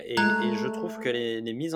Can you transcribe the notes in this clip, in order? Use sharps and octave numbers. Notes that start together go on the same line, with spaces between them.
G#3 A3 A#5 F#6 G#6